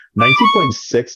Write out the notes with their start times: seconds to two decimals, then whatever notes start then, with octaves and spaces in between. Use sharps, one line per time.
0.19 D6
0.38 B5
0.43 C#6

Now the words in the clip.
90.6,